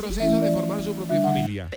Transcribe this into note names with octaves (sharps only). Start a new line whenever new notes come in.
E3 A3 C#4 E4 E5
D5
D3 G3 D4 E5
F#5